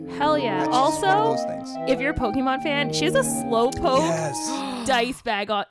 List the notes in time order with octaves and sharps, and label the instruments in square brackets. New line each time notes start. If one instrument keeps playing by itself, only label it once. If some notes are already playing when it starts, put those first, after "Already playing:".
Already playing: [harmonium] F2
C#3
[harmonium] D#4 [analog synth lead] G#4
[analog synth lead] A4
[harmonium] D3
[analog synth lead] D5
[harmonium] D#4 [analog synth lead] D#5
[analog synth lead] D5
[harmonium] A#3 [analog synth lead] D#5
[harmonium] C4
C4
[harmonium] E3 [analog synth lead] E5
[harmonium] G#2 [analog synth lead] F#5
[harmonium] D#2 [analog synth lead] G5
[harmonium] D#2
D#3
D#2
[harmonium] C#3 [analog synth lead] G5
[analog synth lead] G#5
G5
[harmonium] E2
E2
F3
[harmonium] A#2 [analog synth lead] G#5
[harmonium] D#4
G3